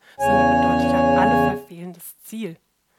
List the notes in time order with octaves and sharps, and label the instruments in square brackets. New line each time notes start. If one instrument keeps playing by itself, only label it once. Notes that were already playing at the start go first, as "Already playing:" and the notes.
[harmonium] E2 C#3 C#5 G#5